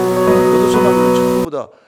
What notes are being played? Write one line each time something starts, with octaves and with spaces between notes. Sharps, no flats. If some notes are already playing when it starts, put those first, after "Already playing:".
Already playing: B2 F#3 B3 C#5 F#5
C#5
B2 F#3 B3 B4 D#5
B2 F#3 B3 F#4 B4